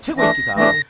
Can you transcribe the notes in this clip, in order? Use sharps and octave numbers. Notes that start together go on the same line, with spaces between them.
E3 A3 D4 A#6
E3 A3 D4 A#6